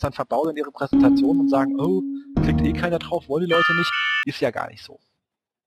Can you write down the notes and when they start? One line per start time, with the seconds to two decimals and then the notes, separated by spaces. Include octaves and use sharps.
0.93 C#4
2.37 D#2 D#3 A#3
3.50 D6 D#6 F6 A6 D7 G7
3.92 F#6 C#7 E7 F#7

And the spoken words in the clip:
dann verbauen in ihre Präsentation und sagen, oh, klickt eh keiner drauf, wollen die Leute nicht. Ist ja gar nicht so.